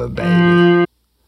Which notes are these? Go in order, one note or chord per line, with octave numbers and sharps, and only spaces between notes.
F3